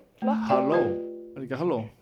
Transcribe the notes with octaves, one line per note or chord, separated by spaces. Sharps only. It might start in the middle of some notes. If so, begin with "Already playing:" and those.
A3
F#4 G4 D5 G5
F4 B4 D#5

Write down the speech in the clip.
flott. Halló, er ekki halló?